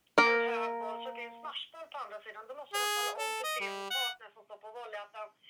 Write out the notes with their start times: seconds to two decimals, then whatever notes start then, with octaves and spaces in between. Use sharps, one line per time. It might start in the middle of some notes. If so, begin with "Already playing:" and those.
0.18 A#3 A#4
2.74 G#4
3.18 A4
3.44 D#5
3.60 G3
3.90 F#5